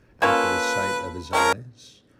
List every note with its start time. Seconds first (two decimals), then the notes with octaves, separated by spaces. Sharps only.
0.22 A#3 C#4 F4 A4 B4
1.33 F3 G#3 C#4 A#4